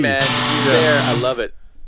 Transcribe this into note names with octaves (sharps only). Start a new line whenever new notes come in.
B2 D3